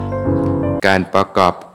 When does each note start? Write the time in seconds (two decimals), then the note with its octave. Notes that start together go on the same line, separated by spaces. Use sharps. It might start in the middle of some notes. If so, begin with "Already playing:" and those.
Already playing: G1
0.12 C5
0.25 F#2 C#3 E3
0.63 D5